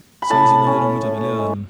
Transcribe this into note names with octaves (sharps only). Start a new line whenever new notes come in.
B5
A2 A5
C#4
A2
G#3